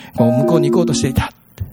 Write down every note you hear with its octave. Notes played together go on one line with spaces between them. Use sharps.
A#3 D#5 G5
F4
A#3
C#4